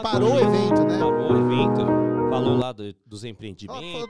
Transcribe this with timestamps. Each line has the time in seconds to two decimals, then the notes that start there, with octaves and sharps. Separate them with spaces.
0.13 B2
0.41 G#3
0.71 D#4
1.00 A#4
1.29 B2
1.58 G#3
1.88 D#4
2.18 A#4
2.46 B2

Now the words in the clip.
Parou o evento, né? Parou o evento. Falou lá do- dos empreendimentos.